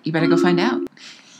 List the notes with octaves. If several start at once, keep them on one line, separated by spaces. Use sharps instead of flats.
C#4
F4
E4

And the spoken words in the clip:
You better go find out.